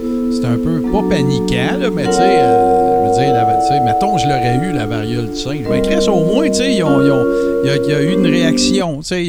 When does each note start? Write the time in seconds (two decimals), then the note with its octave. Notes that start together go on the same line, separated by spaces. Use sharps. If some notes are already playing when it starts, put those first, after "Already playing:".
Already playing: B3 E4 A4 C5
0.84 F#3 A#3 D4 F#4 A4
2.04 C4 F4 A#4 C#5 F#5
3.24 E4 A4 D5 F#5
4.45 D4 F4 A4
5.65 G3 C4 F4 A#4 D#5
6.85 C#4 F4 A#4 C#5
8.06 G3 B3 D4 G4 C5